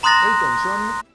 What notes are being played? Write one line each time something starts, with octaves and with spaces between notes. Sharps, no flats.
A#5 C6 D#6 F#6 A6 A#6